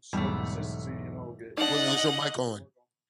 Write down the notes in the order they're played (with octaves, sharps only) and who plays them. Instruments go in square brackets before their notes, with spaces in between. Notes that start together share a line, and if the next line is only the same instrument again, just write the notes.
[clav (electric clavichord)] B1 E2 G#2 [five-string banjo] G3 A3
[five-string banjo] D4 D#4 [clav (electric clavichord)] D5 [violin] D#5 F#5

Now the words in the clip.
Show consistency, you know. Get Willie, is your mic on?